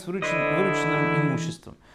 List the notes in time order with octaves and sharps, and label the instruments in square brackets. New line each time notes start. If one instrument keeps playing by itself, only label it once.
[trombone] D3 [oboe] E4 [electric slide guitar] B4 C5 D5 [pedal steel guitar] D#5
[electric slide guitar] E3 G#4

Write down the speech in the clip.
с выручен, вырученным имуществом.